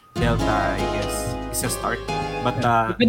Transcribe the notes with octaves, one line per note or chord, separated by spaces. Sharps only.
D#3 B3 F4
C#4 E4 C5 C#5 D#5 F5
C4 D#4 F4 G#4 B4 D#5
G4 C5 C#5
G2 D#3 B3 G#4 F5 G#5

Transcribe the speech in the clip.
Delta, I guess, is a start. But uh,